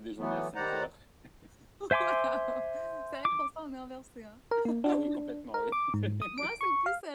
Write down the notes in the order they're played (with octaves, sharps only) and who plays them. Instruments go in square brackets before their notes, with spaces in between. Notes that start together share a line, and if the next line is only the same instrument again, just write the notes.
[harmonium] E3 F#3 A3 B3
D#3 G3 C5 D5 F#5 A#5
[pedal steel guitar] C5 E5 G#5 C6 D6
D6
[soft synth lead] A#4
A#3
D4
A#4
D6
G#2
D#6
D7
C#6
F5